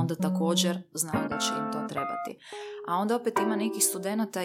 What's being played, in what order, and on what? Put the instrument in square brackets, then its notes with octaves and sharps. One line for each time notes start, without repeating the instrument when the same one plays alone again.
[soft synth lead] F#3
[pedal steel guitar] G#3 A#3 C#4 D#4 F4
A3 C4 A4 F5
F5 D#6
[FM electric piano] G#4
[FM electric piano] E4 F#4 D5 [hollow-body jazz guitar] G4 A#5 B5